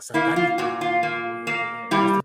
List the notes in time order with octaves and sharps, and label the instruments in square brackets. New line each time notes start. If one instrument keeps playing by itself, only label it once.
[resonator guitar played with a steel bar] A#3 E4
F4
A#2 F#4
F4
A#3
A#3
G3 E4